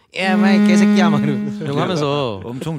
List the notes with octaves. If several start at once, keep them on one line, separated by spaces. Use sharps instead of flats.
G#3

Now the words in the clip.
야마이 개새끼야 막 이러고 이러고 하면서 엄청.